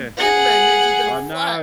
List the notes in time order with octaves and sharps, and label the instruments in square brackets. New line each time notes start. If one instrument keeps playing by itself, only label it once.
[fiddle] G#4 F#5